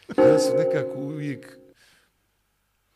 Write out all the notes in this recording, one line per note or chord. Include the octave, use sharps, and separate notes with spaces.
C#4 D#4 F#4 A#4 C5 G5